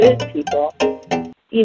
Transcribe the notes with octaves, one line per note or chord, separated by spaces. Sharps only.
D2 A#2 F4
D4 B4
F5 G5
C4 D4 D#4 G#4 A#4 C5
E2 D4 G4